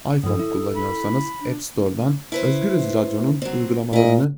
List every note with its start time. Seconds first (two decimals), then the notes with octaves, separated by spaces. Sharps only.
0.24 G2 F3 A4 D#6
0.39 E4
0.74 B5
1.40 D4
2.32 E4 B4 C5
3.42 F#3 C4
3.93 A#2 E4 D#5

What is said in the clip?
iPhone kullanıyorsanız App Store'dan Özgürüz Radyo'nun uygulamalarını